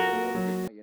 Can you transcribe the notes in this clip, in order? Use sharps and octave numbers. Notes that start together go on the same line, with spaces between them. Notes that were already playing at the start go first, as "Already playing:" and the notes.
Already playing: F#3 F4 F#4 A4 A#4
A#3
F#3